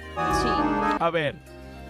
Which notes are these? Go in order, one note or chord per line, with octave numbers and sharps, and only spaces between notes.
D#2 E3 F#4 D5 G#5 D#6
G#3 A#3 D4 D#4
G#3 D4 D#4 A4 D#5 G#5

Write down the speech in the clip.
Sí. A ver,